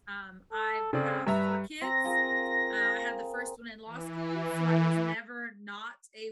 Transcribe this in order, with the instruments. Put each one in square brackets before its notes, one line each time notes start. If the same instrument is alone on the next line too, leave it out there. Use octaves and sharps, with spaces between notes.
[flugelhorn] A4
[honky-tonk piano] C#3 [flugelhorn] C4 [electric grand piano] A4 D5
[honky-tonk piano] G2 E5 A#5 [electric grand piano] G3 [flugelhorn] B4
[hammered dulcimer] C4 A#5 [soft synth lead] A#6
[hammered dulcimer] F4 G#4 A#4
[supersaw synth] E3